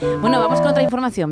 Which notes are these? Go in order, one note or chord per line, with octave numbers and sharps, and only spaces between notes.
D3 B4
E4
B4
E2 D5